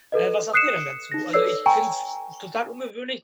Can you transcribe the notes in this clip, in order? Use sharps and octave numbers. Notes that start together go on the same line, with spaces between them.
A4 B4 D#5
D#6 F#6 C7 C#7 E7
D#4 A#6
A4 B4 C#5 D5 E6 C7
G5 G#5 A#5 C#6